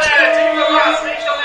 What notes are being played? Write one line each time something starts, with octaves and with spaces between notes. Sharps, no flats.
D#4 E5